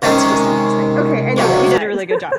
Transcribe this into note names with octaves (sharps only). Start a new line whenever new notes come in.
C3 D#3 G#3 C#4
C#2 C3 F#3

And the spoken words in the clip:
That's just interesting. Okay, anyway, yeah, he did a really good job.